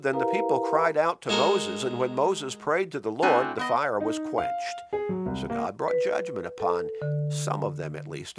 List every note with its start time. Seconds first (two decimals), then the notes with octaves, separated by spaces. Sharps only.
0.13 E4 G4 A#4 B4 F5 A#5
1.29 G#3 F#4 A4 A#4
3.22 A3 C4 D4 E4 F#4 G#5
3.59 B3 D#5
4.00 D#4
4.38 F5
4.93 G#4
5.09 F#3
5.26 C2
5.50 A#3
5.88 B4
6.60 A4
7.02 D3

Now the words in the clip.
Then the people cried out to Moses, and when Moses prayed to the Lord, the fire was quenched. So God brought judgment upon some of them at least